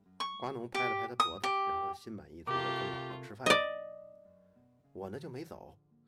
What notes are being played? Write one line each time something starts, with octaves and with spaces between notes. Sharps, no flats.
C#6
G4
D#6
G4
C3 A3 F4 G4 A#4 D6
D5 D#5